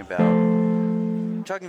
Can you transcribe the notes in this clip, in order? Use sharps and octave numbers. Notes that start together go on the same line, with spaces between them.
F3 A3 A4 C5